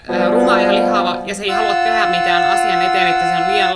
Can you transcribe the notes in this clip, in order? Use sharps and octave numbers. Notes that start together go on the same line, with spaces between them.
B2 F3 G3 B3
F4 F#5 E6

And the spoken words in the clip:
ruma ja lihava ja se ei halua tehdä mitään asian eteen, että se on liian